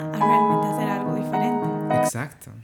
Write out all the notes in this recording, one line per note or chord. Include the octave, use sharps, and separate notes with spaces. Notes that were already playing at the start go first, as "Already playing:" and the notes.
Already playing: D#3
G#3 G#5 B5
D#3
B3
D#3
G#3 F#5 A#5
D#3
B3 D#5 F#5